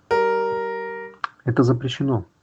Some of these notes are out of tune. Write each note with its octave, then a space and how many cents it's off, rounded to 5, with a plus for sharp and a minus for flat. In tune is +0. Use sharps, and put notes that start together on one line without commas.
G3 -20 A#4 +0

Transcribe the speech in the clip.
Это запрещено.